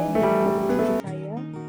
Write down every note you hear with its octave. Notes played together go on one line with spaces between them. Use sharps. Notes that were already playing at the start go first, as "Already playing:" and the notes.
Already playing: E3
A3
G3
A3
B3
A3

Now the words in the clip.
yang telah membimbing saya